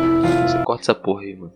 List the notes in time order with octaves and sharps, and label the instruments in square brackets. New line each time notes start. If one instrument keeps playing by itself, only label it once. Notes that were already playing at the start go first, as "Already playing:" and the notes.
Already playing: [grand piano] F1 E4
F1 F4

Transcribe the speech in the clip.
Sei, corta essa porra aí, mano.